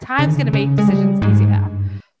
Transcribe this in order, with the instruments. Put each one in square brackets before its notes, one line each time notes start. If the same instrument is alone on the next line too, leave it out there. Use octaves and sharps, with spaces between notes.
[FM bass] C#3
D#3
C#3
C#3
G#3
G3
G#2
G2